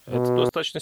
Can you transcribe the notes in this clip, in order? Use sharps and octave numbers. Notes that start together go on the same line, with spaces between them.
B2